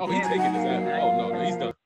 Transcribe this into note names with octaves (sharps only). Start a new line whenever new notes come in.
F#3 A#5
F#4 G#5
D#4 F#5
A#3 F5 F#5
F#3
F#3
F4
A#3
F3
F3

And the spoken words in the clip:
Oh, he's taking this L. Now oh no, no, he's done.